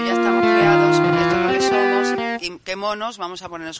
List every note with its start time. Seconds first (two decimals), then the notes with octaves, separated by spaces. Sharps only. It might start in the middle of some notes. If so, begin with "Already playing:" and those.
Already playing: A#3
0.08 F4
0.43 A3
0.61 D#3
1.04 F3
1.13 E3
1.31 F#3
1.48 C4 G4
1.60 C4
1.71 B3
2.18 A#3